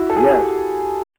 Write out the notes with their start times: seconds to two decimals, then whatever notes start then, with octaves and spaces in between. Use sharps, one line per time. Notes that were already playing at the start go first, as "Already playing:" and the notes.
Already playing: E4 F#4
0.10 A4
0.17 G#4
0.24 G4
0.31 F#4 G#4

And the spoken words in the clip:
Yes.